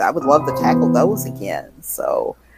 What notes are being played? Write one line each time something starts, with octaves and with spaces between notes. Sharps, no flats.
C3 D#6
C6
B5
C5 C6
E3 B3 E4
C3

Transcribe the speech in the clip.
I would love to tackle those again. So